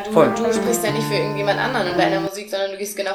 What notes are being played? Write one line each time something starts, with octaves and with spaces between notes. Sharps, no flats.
G4
A#3
A3
G3
F3
D3
F3
E3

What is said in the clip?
Du, du sprichst ja nicht für irgendjemand anderen in deiner Musik, sondern du gehst genau